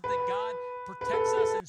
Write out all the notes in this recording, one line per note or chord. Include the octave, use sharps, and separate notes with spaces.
B4
B4
A4
A4